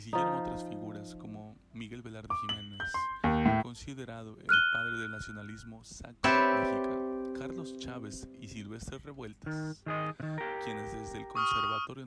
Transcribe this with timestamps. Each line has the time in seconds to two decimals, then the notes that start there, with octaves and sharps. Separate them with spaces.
0.13 F3 D#4
2.30 D6
2.49 F#7
2.80 G6
2.94 C6
3.24 D#2
3.46 A2
4.49 F6 F#6 D#7 G7
6.24 C4 G4 B4 C#5 D5 E5
9.46 D#3
9.86 D#3 G#4 D#5
10.20 C3 D#3
10.38 G4 A#4
11.35 C#6 D#6 F6